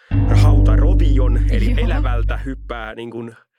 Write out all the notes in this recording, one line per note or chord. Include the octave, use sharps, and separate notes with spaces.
G1 C#4